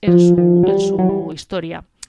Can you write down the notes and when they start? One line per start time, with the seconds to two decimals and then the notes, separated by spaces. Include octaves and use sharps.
0.07 F3
0.38 F3
0.63 F#3
0.68 G3
0.99 F#3
1.09 G3